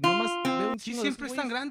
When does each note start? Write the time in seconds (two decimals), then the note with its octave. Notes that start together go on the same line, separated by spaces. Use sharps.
0.04 F4
0.45 C4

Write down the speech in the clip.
Nomás veo un Sí, chingo de siempre esos están güeyes.